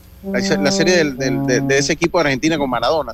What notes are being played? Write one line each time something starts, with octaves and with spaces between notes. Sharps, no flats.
G3
C#3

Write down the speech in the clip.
La, la serie del- del- de, de ese equipo de Argentina con Maradona.